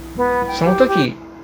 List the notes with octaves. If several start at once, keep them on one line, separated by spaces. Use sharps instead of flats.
B3
G5
G4
G4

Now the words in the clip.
その時